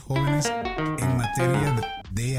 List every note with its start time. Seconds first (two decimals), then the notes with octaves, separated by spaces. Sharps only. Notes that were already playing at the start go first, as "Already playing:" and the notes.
0.16 E4
0.27 D4
0.45 A#3
0.65 F#4
0.78 D#3
1.02 F#2
1.24 G#5
1.39 F3
1.54 G#2
1.67 A4
1.83 G5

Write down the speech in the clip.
jóvenes en materia de